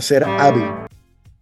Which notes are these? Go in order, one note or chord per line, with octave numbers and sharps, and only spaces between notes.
A1 G3
A3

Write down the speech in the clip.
ser hábil,